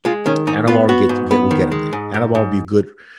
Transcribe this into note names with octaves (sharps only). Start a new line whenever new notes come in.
G#3 F4
D#3 C#4
G#2 D#4
B3 F4
B3 F#4
G#2
B3
D#3
G#3
G#2
G#2
G#2